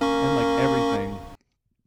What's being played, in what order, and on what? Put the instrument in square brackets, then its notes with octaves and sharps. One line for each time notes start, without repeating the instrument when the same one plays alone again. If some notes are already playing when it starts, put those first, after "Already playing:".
[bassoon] A#3 [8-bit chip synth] C#4 C#6